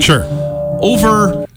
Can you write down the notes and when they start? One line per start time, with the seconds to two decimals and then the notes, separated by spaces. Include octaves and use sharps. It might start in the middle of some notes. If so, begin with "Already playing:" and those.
Already playing: G3 A#3
0.09 D2
0.30 D3 F3
0.50 D2
0.72 D3 F3
0.93 D#2
1.14 D3 G#3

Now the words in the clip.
Sure. Over,